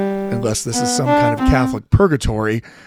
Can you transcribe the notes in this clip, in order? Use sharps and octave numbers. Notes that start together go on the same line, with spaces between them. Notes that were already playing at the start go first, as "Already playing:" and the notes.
Already playing: G3
B3
D4
C4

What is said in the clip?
unless this is some kind of Catholic purgatory,